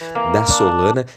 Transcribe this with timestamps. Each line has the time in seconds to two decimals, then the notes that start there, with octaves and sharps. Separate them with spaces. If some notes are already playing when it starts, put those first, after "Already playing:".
Already playing: E3
0.15 A#3
0.50 D4